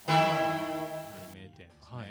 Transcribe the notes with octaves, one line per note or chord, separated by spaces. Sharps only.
D#3 A3 E4